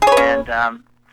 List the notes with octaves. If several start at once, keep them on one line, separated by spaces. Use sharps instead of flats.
C#4 G#4 B4 C#5